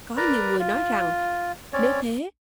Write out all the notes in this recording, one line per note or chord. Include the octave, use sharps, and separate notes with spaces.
A#4 B4 D5 A#5
F4
C4 C#4 C#5 D5